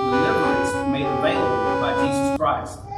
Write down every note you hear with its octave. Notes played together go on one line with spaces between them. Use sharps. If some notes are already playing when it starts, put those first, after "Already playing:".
Already playing: G4
B4
C#4
C#4
G4
B4
C#4
C#4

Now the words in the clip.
deliverance made available by Jesus Christ,